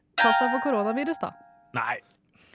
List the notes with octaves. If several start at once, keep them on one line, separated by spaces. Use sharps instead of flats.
F5 G5 G#5 A#5